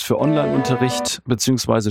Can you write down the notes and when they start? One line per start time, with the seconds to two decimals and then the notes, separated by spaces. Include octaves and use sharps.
0.21 A3 D5
0.43 A4
0.55 B3
0.67 B4
0.90 D5